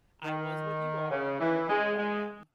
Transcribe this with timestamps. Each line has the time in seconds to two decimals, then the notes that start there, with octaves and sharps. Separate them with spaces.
0.24 D#3
1.11 C#3
1.40 E3
1.69 G#3
1.98 G#3